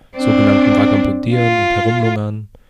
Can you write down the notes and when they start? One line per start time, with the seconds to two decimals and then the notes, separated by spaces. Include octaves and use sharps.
0.16 C4 D4
1.35 F4